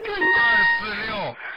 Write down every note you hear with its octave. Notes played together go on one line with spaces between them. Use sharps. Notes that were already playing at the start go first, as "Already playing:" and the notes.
A#5